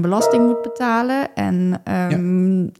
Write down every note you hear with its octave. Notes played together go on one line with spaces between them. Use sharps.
A#4 D#5 E5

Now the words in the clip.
belasting moet betalen. En um,